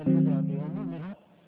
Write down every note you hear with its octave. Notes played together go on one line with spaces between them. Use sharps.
D#3 F#3 C4